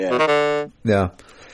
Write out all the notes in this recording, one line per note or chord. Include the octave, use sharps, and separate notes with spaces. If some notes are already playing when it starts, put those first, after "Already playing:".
B2
D#3
D3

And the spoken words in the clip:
yeah, Yeah.